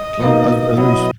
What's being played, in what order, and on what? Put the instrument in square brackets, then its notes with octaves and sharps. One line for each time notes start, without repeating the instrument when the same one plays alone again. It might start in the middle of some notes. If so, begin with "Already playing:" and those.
Already playing: [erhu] D#5
[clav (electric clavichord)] B2 A#3 D#4
[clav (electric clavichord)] B2 F#3 B3 E4 [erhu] D#5